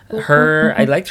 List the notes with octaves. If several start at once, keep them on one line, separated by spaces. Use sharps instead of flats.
A3
B3
A3
A3